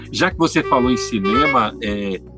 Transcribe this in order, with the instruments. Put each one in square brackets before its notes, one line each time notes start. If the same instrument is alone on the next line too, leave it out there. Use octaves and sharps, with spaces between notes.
[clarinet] G4
G4
A4
C#5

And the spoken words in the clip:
Já que você falou em cinema, é,